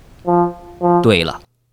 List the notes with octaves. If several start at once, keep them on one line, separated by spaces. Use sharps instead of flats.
F3
F3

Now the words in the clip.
对了，